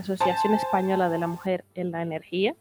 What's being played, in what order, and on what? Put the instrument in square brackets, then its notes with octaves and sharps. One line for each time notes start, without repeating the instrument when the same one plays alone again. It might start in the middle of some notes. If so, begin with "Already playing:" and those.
[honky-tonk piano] C5 G#5 A5